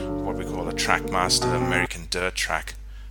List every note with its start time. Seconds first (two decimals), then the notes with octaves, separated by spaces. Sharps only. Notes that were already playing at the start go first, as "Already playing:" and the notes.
Already playing: G2 F#3
0.09 D3
0.28 A#3
0.47 D3
0.66 A#3
0.85 D3
1.03 A#3
1.22 B2
1.41 B2
1.61 C4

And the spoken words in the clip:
what we call a Trackmaster American Dirt track,